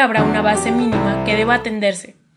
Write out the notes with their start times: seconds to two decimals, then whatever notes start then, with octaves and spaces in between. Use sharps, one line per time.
0.17 E2 D3 F#3 F#4
0.55 G4
0.66 G4
0.80 A4
0.92 C2 C3 E3 G3
1.29 A4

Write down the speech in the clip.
habrá una base mínima que deba atenderse,